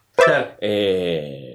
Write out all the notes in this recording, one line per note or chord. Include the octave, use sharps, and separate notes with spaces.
B4 C5 E5 D6 A6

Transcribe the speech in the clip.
Claro. Eh,